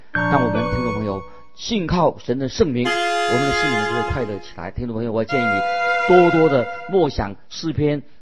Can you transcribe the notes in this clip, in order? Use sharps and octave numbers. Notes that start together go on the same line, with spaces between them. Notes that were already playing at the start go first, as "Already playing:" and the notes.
A#1 D4 A#5 C#6 G6
B4 C#6
F4 G#4
B4 F5